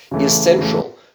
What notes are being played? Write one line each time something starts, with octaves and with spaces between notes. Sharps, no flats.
C#3 E3 A3
C#3 E3 A3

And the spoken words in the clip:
is central